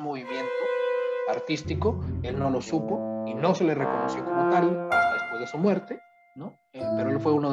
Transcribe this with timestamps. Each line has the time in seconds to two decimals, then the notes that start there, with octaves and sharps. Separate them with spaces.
0.23 B4 C5
1.65 F2 C#3 F3 F#3
2.01 F1 B1 G#2 C3
2.28 G2
2.66 A2
3.77 C2
4.25 F3
4.92 F5
6.79 A2 E4 E5